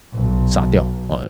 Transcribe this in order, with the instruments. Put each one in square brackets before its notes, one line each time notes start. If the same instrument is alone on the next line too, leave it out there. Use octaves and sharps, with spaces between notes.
[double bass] B1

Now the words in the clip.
傻掉啊？